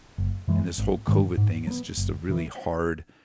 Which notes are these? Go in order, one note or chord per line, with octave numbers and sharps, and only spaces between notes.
F#1
F#2 E3 G#3
G#1
G#2 D#3 G#3
G#2
F#3
B3
F#1
C#3 E3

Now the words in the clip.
And this whole COVID thing is just a really hard,